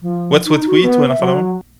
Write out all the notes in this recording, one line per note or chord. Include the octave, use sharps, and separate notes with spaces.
F3
D#4
F#4
B3
E5
F#3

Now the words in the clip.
What's What Wheat ou un enfant de même?